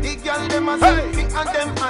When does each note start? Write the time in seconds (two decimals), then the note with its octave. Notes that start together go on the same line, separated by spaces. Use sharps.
0.24 E4 F5 B5 C6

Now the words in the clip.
The girl them a Hey! and them